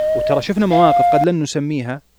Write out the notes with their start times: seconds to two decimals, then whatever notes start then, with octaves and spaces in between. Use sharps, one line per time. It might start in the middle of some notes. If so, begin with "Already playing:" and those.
Already playing: D#5
0.71 F5